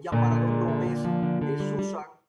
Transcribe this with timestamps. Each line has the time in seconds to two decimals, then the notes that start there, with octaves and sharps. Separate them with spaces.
0.12 A#2 D3
0.31 D3
0.49 G#3
0.68 D3
0.86 D3
1.05 F3
1.23 D3
1.41 D3
1.60 G3
1.79 G3